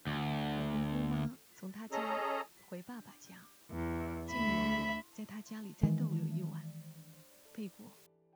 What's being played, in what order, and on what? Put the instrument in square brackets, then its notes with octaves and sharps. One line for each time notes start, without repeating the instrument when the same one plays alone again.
[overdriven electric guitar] D2
[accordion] C#4 G#4 A4 D#5 A#5
[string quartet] E2
D2 E5 B5
[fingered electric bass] D#3 E3 G#3